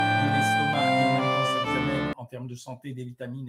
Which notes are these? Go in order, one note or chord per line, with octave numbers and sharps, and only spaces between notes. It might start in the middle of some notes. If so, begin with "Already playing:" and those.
Already playing: A2 F3 A3 D4 G5
G5
C3 G3 C4 F5
D5
D2 D3 F3 D4 A4